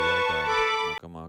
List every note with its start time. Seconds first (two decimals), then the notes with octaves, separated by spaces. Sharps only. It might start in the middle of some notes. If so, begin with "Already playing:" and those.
Already playing: B4 A5 C#6
0.47 A4 B5 D6